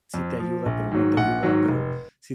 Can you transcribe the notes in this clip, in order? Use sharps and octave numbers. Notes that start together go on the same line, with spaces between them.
F2
F3
A#1
G#2 D#3 F#3
A#1 F#5
G#2 D#3 F#3
F1